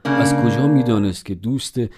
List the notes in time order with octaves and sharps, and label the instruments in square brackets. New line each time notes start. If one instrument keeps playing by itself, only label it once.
[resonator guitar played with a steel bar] C#3 A#3 D4